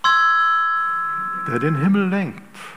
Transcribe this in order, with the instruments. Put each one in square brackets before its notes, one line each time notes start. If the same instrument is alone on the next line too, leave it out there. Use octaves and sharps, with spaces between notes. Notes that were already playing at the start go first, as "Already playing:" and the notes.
[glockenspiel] C6 E6 G#6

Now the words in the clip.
der den Himmel lenkt,